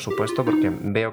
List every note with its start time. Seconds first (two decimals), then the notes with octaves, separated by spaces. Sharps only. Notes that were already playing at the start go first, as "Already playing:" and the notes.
0.10 G4
0.29 F4
0.47 D#4